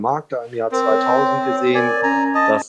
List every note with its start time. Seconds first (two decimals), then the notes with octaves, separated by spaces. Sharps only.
0.72 C4 A#4
0.92 C#5
1.74 A#4 D5 G#5
2.03 C#4 G#5 A#5
2.35 D#5 A5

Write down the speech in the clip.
Markt da im Jahr 2000 gesehen, dass